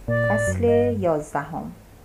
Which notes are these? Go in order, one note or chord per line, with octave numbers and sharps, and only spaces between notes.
A#2 D5
A2
F#2
G2 D#5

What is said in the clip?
فصل یازدهم.